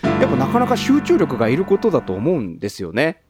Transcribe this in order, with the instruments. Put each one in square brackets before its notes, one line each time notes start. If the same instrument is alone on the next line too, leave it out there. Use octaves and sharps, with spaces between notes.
[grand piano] G2 D3 A3 E4 F4